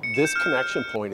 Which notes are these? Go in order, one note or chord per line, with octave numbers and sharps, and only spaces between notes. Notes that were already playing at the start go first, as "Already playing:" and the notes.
C#7
E7
G6
F6